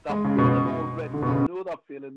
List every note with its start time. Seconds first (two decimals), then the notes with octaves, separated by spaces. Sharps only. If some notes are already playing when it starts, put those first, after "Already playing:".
0.09 G#3
0.25 C#3
0.38 B2
1.13 D3
1.22 B2
1.29 C#3